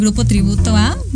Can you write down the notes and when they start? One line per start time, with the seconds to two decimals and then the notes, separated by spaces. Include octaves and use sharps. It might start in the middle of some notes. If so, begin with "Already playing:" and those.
0.15 A#2
0.37 E3
0.58 F2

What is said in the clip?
grupo tributo a,